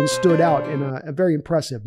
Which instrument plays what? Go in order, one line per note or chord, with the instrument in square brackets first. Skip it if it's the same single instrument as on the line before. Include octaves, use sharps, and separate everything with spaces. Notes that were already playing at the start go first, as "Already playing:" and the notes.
Already playing: [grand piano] C5
[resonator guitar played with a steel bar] B2
D4
B2
G3